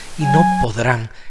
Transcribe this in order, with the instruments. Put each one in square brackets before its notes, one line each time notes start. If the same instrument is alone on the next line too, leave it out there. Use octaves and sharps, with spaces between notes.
[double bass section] F#3 [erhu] G#5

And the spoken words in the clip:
y no podrán